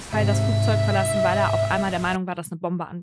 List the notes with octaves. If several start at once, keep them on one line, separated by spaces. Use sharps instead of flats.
G#2 C3 E5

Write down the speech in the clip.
Fall das Flugzeug verlassen, weil er auf einmal der Meinung war, dass eine Bombe an